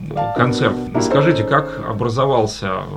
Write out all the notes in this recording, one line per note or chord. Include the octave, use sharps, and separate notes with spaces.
D5 F5 A5
B2 B3 D4 A#4
A#3 D4 E4 F#4 G4
C#4 D#4 G#4 A4 C5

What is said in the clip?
концерт. Скажите, как образовался